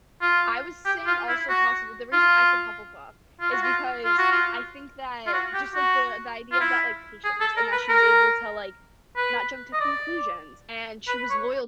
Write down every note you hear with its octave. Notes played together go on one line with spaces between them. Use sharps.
F4
G4
F4
E4
F#4
F4
F4
F#4
F4
F4
F#4
F4
F4
F#4
G4
F#4
F4
E4
G#4
A4
A#4
B4
A#4
B4
D#5
D5
B4
C#5